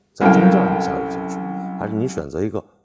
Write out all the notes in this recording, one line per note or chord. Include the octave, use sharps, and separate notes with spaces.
C2 F#2 A4 A#4 F5 G5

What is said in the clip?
在中间你加入进去，还是你选择一个